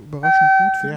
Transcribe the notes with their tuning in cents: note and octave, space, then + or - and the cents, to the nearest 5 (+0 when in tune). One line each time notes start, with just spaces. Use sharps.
G5 -35